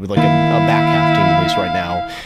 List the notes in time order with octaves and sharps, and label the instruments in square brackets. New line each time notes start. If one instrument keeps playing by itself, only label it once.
[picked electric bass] D#3 A#3 [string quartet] E4 [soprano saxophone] F5